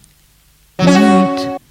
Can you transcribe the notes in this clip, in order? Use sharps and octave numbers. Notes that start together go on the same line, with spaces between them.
F#3
C#4
F#4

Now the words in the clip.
Les minutes,